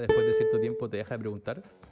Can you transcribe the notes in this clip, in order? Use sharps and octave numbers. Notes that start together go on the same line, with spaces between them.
A4